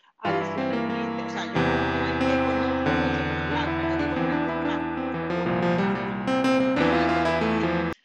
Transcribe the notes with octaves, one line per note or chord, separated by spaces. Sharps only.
G2 E3 F4
E4
C4
A#3
A#3
E2 C3 E3
C4
E2 D3
D4
E4
E4
D4
E2 E3 C4
D4
E4
D4
D4
C4
E3
F3
C2 A#2 F3
F3
G3
G3
C4
C4
C4
E2 E3 D4
F4
F4
E4
A3
F3